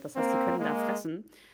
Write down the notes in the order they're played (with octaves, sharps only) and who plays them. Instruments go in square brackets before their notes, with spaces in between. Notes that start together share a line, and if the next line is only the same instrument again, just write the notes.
[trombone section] A#3 C4
G#3 A#3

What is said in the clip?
Das heißt, sie können da fressen.